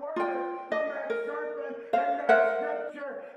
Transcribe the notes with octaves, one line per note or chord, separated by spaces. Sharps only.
F4 G5
D#5
A#4
C5 F5
A#4 C5 E5 F#5